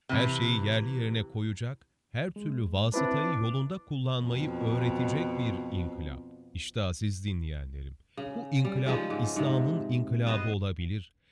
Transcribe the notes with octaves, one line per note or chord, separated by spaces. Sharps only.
C3 E3
G#3
C4 D4 E4 B4
F2 B2
C#3
G3
C#3 F3 G#3 D#4
G#2
G#2 C3
B3 C5 D#5